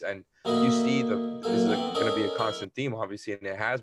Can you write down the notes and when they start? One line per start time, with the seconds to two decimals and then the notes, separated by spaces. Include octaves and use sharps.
0.45 D2 A#3 E4 D#5 E5 B5
1.43 F#2 A#3 A4
1.67 E3 B3 C4
1.95 C#4 A4 A#4 D5 D#5
2.38 E4 A#4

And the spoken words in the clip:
And you see the this is going to be a constant theme, obviously, and it has